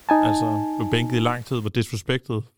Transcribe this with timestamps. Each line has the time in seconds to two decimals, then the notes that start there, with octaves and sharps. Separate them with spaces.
0.09 D#4 G#5 A5